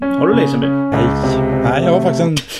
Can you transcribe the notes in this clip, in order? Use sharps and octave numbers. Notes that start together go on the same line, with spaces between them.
C#4
C#3
C#4
C#2
C3
C3
A3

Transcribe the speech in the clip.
har du Lazenby? Nej. Nej, jag har faktiskt en,